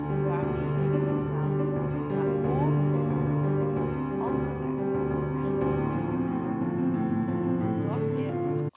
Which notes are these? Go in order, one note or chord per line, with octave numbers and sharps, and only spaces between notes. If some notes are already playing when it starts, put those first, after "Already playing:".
Already playing: D2 D3
G3
D4
D2
D3
G3
D4
D2
D3
G3
D4
D2
D3
G3
A#3
D2
D3
G3
A#3
D2
D3
G3
A#3
D2
C3
G3
D2
D2
C3
G3
D2
D2
C3
G3
D2
A2
F3
C4
A2
A2
F3
C4
A2
A2
F3
C4
A2
D3
A3
C4
F4
D3